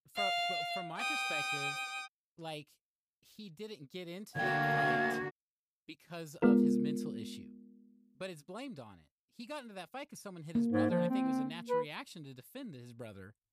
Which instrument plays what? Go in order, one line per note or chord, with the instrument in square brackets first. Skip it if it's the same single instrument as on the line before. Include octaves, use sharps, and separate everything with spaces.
[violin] F5
G5 D#6
[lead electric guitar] D2 G5 [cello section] D3 A#3 F#4 [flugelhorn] F5 [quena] G#6
[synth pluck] G#3 B3 F4 A#4
[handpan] A#3
[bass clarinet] G#2
F3
C4
B4